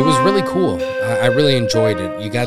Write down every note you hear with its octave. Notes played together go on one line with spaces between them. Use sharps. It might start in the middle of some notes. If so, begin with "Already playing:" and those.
Already playing: C4
C5
D#4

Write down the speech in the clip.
was really cool. I, I really enjoyed it. You got